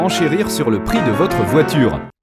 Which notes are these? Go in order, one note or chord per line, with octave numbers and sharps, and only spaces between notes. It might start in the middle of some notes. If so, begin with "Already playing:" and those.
Already playing: A2 F#3 A3
F5
F#4 F#5
A2 F#3 A3
F5
C#2 C3 F3 A3 D#4 D#5
C#4 C#5
F3 F4
C#2 C3 F3 A3 D#4
F#3 F#4
D#4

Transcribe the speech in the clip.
enchérir sur le prix de votre voiture.